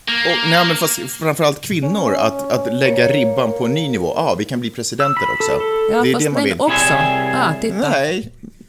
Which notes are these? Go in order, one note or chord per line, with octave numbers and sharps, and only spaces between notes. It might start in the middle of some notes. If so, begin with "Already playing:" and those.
A#3
C#4
A#3 C#5
E6
B5
A4
A4
C2 G3 E4 G#4 C#5 E5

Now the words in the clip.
Och, nej, men fast framförallt kvinnor, att, att lägga ribban på en ny nivå. Ja, ah, vi kan bli presidenter också. Ja, det är fast det man män vill. också. Ah, titta. Nej.